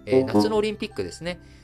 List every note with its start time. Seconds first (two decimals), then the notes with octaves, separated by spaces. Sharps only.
0.12 C3
0.34 G#2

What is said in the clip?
夏のオリンピックですね。